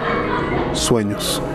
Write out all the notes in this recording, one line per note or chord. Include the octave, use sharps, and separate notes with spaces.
G#2 D#3 G3 B3 C#7
C7
B6
E2 C3 F3 C7